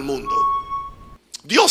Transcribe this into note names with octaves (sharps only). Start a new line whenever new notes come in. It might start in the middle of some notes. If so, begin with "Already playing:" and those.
C#6